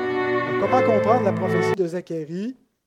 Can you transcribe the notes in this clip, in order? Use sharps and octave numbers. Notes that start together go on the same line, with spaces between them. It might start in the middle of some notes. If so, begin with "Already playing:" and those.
Already playing: B2 D4 F#4
A2 E3 A4 C5
F#4 A4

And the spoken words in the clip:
Alors, comment comprendre la prophétie de Zacharie